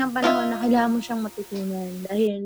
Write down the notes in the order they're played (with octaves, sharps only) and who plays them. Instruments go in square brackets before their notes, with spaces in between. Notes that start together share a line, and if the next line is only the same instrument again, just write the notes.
[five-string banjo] D#4 F4 F#4 E5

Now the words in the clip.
ang panahon na kailangan mo siyang matutunan dahil